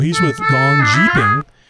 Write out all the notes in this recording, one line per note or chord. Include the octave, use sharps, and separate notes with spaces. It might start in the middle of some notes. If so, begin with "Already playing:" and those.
A4
A4
D4
E4
F4
G#4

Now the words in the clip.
He's with Gone Jeeping.